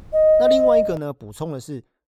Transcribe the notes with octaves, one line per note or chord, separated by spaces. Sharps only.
D#5